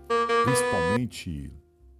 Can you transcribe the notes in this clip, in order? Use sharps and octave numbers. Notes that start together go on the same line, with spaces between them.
A#3
A#3
B3